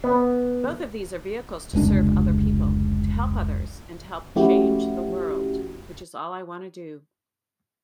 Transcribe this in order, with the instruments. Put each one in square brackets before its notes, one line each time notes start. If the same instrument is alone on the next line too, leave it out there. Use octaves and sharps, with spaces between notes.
[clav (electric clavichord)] B3
[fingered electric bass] F1 C#2 G#3 D4
[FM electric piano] F3 A3 C#4 E4 F#4 G4